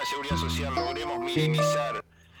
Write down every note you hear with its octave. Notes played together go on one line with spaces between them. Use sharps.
B5
E2
F4
D#3
D5